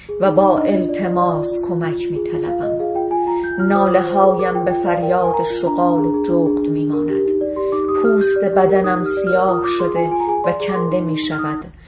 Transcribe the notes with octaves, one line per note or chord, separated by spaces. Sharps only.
G#4
D#4
D#4
D4 D#5
F4
D5
F4
D5
F4
F4
F4
F4
F4
G#4
F4
F4 F5
F4 D#5
G#4 F5
F4 G5
F4 G#5
F4 A#5
F4 G6
F4 F6
C5 D#6
F4
C5
G#4
A#4 D6
F4 G5
F4 G5
D5 F5
A#4 G5
A#4
G#5
A#4 A#5
F4
D4 A#5
D4
G#4
G#4
D4
G#4
D4
D4
A#4
G4
D#4
D5
G4 C6
D#4 D6
G4 D#6
G4 F6
G4 G6
D5
G4
A#4
D#4 D#6
G4
F6
D5
F6
A#4
F4 D#6
F4 D6
G#4 C6
F4 G#5
F4 G#5
A#5
G#4 G#5
D5 C6
G#4
D6
A#4 C6
D#4
D#4
D#4
F6
D#4 D#6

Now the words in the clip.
و با التماس کمک می طلبم. ناله هایم به فریاد شغال و جغد می ماند. پوست بدنم سیاه شده و کنده می شود.